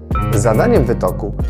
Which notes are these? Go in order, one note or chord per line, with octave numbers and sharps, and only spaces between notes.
G#2 C3
G2